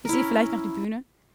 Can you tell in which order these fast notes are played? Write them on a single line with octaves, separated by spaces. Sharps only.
A#4 E4 C#4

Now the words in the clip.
Ich sehe vielleicht noch die Bühne.